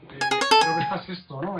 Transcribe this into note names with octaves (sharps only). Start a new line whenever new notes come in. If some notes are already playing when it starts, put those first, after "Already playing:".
G#5
G#4
C#5
A4
G#5